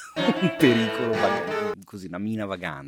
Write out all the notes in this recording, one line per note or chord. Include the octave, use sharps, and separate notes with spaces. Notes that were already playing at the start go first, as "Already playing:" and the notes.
F3 C#4 D#4
E4
G#2 A3 B4
A2 G3 A#3
G#3 A4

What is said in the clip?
un pericolo, vaga- così, una mina vagante.